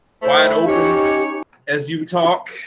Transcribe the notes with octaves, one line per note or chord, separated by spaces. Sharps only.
A3 E4 C5
C#4 D#4 G4 C#5